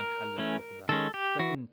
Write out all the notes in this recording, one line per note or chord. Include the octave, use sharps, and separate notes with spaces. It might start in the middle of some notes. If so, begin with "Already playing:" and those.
Already playing: A#4
E3 A3 C#4
D#3 G#3 C#4 A4
G4
E3 F#4